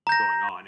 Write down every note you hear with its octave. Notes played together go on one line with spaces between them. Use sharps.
A#5 G6 A#6